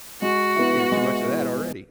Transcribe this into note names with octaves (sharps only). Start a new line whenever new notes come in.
G#3 F#4
B3 E4
G#3
B3 E4